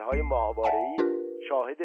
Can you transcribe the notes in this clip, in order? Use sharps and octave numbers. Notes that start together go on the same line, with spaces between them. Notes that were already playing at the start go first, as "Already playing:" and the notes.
B1 C7
D5 E5 F#5 G#5 A5
D4 F4 G4 A#4 B4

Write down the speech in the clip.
های ماهواره‌ای شاهد